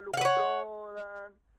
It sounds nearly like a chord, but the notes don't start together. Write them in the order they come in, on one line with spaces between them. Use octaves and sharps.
F5 F#5 B4 C#5